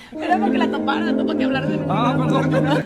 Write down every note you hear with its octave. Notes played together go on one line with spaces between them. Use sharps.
D#4
A3
C4
G4
D#4
A3
C4
G4
C4
D#3
G3
D#3
C4
D#3
G3
D#3
D4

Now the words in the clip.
Era que la toparan, no para que hablaran en un Ah, micrófono. perdón.